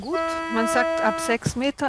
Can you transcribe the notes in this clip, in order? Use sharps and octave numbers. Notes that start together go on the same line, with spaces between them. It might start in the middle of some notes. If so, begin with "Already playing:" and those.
E4 E5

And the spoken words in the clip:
gut. Man sagt, ab sechs Meter